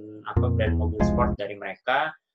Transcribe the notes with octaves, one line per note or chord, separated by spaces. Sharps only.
F2 A#2
E2
E1 C2 F3 G#3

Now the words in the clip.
apa brand mobil sport dari mereka.